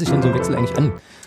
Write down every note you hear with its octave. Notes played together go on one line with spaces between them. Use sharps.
F2 C3 E3 F4
C5
B4
A4
B4
A4